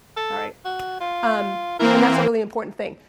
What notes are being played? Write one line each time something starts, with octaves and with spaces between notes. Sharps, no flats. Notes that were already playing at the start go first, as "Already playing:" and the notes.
A4
F#4
F4
E3 A#3 C4 A#4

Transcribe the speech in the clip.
All right? Um, and that's a really important thing.